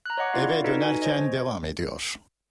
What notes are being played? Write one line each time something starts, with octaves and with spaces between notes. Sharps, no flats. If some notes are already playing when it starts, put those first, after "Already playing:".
A#5 F#6
C#5 D#5 F#5 D6
C4 E4 F4 D5 F5
D#4 F#4 A4 B4 D#5
G#5
C5 C#5 D#5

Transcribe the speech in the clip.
Eve dönerken devam ediyor.